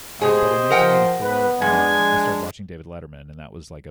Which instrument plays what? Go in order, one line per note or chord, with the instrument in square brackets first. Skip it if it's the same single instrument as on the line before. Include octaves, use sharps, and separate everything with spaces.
[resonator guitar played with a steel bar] B2 G#4 [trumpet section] G4 C5 D#5
[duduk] F3 [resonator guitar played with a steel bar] A#4 F#5 G5
[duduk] B3 [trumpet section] B4
[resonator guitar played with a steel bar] F3 [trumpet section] G#3 D4 [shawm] G#5